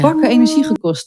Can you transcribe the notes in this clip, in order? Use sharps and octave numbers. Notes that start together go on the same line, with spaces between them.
D#4